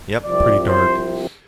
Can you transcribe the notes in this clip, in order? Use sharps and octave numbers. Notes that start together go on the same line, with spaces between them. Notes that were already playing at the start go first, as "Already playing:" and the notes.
C2 C3 F3 D5
C5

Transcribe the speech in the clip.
Yep. pretty dark